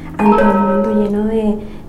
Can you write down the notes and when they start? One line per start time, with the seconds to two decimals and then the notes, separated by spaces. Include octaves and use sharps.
0.19 A5
0.26 A#5
0.32 A#4
0.38 C#5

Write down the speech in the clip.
ante un mundo lleno de